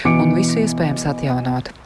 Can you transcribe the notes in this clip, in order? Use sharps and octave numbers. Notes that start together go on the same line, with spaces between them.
B2 E3 D6 C#7 D7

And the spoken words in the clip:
un visu iespējams atjaunot.